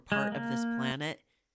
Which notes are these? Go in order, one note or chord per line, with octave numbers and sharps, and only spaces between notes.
G#3
A#3